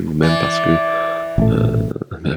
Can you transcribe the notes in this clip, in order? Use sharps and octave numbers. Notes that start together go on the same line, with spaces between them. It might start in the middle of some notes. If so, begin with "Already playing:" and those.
E3 D5
A1 A#2 A3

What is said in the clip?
vous-même parce que euh, ben